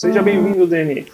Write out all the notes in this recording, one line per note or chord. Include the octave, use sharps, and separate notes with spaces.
A3
G3
G#3